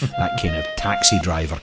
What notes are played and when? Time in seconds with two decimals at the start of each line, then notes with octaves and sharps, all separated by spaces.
0.12 F5
0.46 D#5
0.80 F5